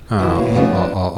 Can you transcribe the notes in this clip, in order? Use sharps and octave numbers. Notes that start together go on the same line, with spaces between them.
D#3 E3 D#4 E4 F#4
C#3 A#3
F3 G3 A3 B3 C#4 D#4
D4 D5